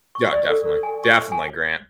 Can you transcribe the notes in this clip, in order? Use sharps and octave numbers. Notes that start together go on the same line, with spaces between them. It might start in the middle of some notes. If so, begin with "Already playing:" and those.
C#6
D5
A4
G#5
C#6
G#5